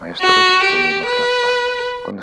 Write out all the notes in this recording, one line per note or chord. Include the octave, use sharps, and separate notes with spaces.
F#4
G4
B4